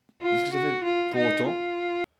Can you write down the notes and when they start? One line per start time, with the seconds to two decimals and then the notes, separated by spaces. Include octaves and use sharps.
0.22 F4
0.53 F#4
0.84 F4
1.15 D#4
1.46 F4